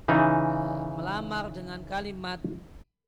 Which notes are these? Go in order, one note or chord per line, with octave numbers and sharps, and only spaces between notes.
C#3 E3 D#4